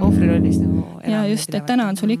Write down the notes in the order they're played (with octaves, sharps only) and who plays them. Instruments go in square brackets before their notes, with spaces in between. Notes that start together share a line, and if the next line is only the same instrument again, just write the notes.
[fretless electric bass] F2 G#2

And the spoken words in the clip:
ohvrirollis nagu. ja just, et täna on sul mhm.